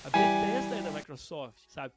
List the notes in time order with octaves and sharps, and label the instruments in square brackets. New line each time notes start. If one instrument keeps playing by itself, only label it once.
[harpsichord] E3 G3 G4 [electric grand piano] G#5